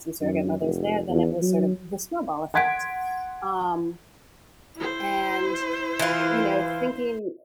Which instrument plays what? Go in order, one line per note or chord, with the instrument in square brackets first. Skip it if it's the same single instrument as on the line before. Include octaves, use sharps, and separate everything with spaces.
[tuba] F#2
F1
E2
F#3
[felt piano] F#5 C6 G#6 B6 D7
[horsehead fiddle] E4 C5
[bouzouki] E3 F4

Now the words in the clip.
some surrogate mothers there, then it was sort of the snowball effect. Um, and you know, thinking